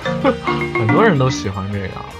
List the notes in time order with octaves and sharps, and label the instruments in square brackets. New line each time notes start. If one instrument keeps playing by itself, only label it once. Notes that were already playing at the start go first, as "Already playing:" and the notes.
[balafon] D3 F3 A#3 C5
A#4
D3 A#3 D4 F4
F4
F4
F3 A#3 D4
D4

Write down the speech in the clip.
很多人都喜欢这个。